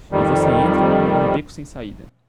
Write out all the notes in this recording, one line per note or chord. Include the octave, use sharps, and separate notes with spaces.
F2 D#3 G3